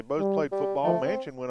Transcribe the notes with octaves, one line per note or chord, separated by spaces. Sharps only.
G3
G3
F3 A3
C4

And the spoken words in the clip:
both played football. Manchin went